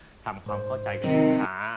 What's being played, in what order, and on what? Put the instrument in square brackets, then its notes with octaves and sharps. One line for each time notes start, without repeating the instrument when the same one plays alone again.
[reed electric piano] G#2 C5
[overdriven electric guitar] C3 [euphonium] D#3 [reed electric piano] F#3 D#4